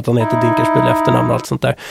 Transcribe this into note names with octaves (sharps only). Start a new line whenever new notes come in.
D#4 E4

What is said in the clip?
att han heter Dinkelspiel efternamn och allt sånt där.